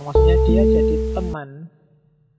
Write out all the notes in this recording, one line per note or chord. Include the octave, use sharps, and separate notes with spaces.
C2 A4
A3